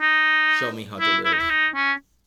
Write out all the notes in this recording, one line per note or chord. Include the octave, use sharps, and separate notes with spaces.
D#4
E4
E4
D#4
E4
D#4
C#4